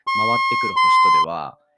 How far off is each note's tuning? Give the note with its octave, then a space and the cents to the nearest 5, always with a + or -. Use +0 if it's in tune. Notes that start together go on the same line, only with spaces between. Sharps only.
C6 +45
C6 -20